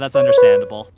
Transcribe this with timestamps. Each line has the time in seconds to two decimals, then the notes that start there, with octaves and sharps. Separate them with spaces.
0.15 C#5
0.29 C#5
0.38 B4